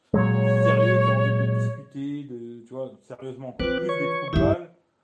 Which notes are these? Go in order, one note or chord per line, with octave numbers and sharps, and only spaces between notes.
A#2 F#3 G#3 C#5
E3 C4 F4 B4 D6 F#6
C#5 C#6
G2 C3 D#3 E4 G4 E5